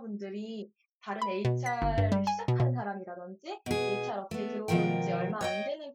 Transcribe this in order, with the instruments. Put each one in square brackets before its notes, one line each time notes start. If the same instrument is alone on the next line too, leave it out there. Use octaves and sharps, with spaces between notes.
[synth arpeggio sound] B5
B2
B6
G1
G2
G3
G#5
B2
B2
[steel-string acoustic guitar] B2 G#4
A3 B3
B2 D#3 F3 A#4 G5
C#5 D#5 G5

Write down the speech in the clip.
분들이 다른 HR을 시작하는 사람이라든지, HR 업계에 들어온 지 얼마 안 되는